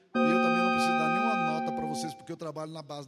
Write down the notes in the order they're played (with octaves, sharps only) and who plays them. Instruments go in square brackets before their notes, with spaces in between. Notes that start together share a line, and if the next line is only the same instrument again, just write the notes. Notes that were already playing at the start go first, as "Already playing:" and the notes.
[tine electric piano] A#3 F#4 C5 [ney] G5 [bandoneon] D#6 G6